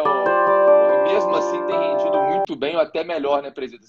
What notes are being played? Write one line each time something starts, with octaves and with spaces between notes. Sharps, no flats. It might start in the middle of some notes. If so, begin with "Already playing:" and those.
G3 D5
F4 C5
G3 D5
D4 D5
G3 C5
F4
G3 F4
D4
G3 E5
F4
G3 G5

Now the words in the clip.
O, e mesmo assim tem rendido muito bem, ou até melhor, né, presidente?